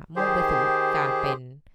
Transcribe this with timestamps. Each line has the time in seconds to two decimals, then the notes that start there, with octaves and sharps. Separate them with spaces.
0.16 D#3 G4 G#4 C5